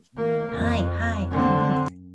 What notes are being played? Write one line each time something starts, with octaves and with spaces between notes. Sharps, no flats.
A#3
F2
D3 C4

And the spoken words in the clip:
どね。はい、はい。うんうん。